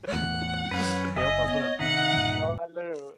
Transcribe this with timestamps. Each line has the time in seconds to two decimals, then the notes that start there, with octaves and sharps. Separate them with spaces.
0.12 E2 A2 F#5
0.71 F#2 C#4 B4
1.16 F#1 D#5 E5 G#5 D#6
1.48 B3 C#5
1.79 C3 D#3 D#4 E5 F#5
2.17 C#2 G2 A#2